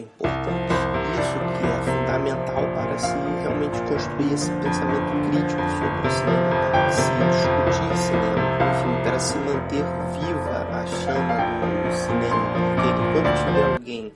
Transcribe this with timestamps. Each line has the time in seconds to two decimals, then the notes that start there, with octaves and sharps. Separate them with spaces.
0.24 C2
0.47 F3
0.70 C2 C5
0.94 C3
1.17 C2 D5
1.40 F3
1.63 C2
1.87 C3
2.09 A#1
2.33 F3
2.57 A#1
2.79 A#2
3.03 A#1 F5
3.25 F3
3.49 A#1
3.72 A#2
3.95 G1
4.19 D3
4.41 F3
4.65 F2
4.88 G1
5.11 D3
5.35 F3
5.58 F2
5.81 G1
6.04 C3
6.27 F3
6.51 F2
6.73 G1 G5
6.97 C3
7.20 F3
7.44 F2
7.67 C2
7.90 F3
8.13 C2
8.37 C3
8.60 C2 F5
8.83 F3
9.07 C2
9.29 C3
9.53 F1
9.76 F3
9.99 F1
10.22 F2
10.46 F1 D5
10.69 F3
10.92 F1
11.07 F5
11.15 F2
11.29 F5
11.38 A#1 G5
11.62 F3
11.84 A#1
12.09 A#2
12.31 A#1 C6
12.55 F3
12.77 A#1 D6
13.01 A#2
13.24 D2 D5
13.47 F3
13.55 C5